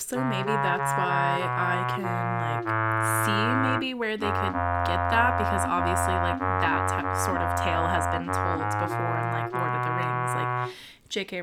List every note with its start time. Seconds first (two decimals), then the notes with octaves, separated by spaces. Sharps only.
0.14 C3
0.45 C#3
0.77 C#3
1.08 C#3
1.39 B2
2.02 A#2
2.64 A2
4.20 F#2
4.52 F2
5.76 F2
6.39 F#2
6.69 F#2
7.02 F#2
7.32 F2
8.26 F#2
8.57 G#2
8.88 A#2
9.52 B2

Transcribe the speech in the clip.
So maybe that's why I can like see maybe where they could get that because obviously like that t- sort of tale has been told before in like Lord of the Rings. Like J.K.